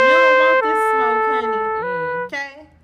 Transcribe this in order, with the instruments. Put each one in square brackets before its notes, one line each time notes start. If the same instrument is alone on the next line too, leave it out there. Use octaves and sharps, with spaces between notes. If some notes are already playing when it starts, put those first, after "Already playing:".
Already playing: [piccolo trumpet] C5
A4
A4
B4